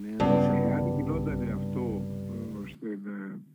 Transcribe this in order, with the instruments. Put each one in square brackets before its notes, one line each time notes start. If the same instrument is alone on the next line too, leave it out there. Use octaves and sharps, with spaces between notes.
[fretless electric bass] C2 C#3 B3 [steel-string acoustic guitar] G2